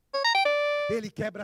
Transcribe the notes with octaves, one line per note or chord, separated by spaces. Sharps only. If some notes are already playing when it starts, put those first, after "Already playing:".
C#5
A#5
G5
D5